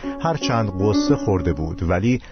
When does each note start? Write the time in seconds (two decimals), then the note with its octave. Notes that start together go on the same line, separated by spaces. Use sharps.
0.03 C#4
0.41 C#4
0.79 C#4
0.93 D4
1.07 C#4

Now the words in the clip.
هرچند قصه خورده بود ولی